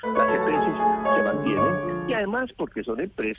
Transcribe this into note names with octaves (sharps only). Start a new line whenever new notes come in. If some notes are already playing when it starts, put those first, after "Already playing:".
A3 B4 B5
C#5 C#6
F#3 A4 A5
A4 A5
A3 G#4 G#5
A3 G#4 G#5
G#3 C#5 C#6
D3
D6
D3 C#5 C#6
F3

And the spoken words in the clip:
las EPS se mantienen y además porque son empresas.